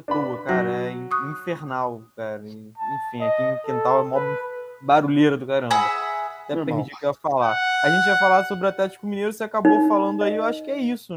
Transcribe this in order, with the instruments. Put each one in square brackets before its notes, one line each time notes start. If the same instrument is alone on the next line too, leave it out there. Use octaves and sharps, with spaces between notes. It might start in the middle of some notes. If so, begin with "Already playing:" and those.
[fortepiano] D4 B4 B5
[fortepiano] F#3 [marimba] F#5 A#6
[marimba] C#6 D#6 F#6
[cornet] A5
D#5
A4
B4
[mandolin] G#4 E5 F#5 B5
[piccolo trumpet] F#5
[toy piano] D#4
D#5